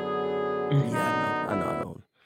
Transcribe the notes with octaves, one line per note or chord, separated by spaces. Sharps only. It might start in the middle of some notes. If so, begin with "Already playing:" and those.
Already playing: F#2 D3 F#3 B3 G#4
D#4
E4